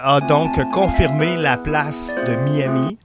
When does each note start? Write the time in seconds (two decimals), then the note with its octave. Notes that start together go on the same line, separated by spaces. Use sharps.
0.21 A3 C4 F4 G#5
0.45 A5
0.70 A3 C4 F4 G#5
0.82 F5
0.94 E5
1.19 B3 E4 G#4 B4
1.68 B3 E4 G#4
2.09 D5
2.17 A3 C4 F4 G#4 C5
2.66 A3 C4 F4 G#4